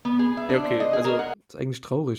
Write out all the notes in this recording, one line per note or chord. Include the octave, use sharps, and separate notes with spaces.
B3
G#4
E5
D4
C5
D#5
G#4
A#4
F#5